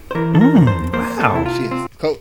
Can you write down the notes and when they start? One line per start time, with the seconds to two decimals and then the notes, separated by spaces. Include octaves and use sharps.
0.11 C5
0.15 E3 A#4
0.35 A4
0.41 A#4
0.54 F2
0.67 C5
0.93 A#3 C5
1.19 A4
1.33 C3 E4
1.46 F4
1.71 C4